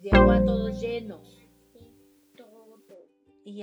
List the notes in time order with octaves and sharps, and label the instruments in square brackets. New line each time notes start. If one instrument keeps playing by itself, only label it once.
[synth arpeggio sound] A#1 G3 C5